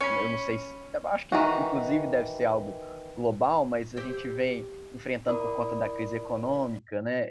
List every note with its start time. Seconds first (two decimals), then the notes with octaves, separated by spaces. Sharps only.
0.01 C#4 C#5 B5
1.32 D#3 E3 F#4
3.97 G4 C5 E5
5.28 E4 A#4 D5 B5 D#6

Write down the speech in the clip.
Eu não sei se. Acho que, inclusive, deve ser algo global, mas a gente vem enfrentando por conta da crise econômica, né?